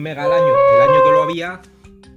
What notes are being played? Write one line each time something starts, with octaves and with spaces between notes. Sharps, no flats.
C5
C#5
C5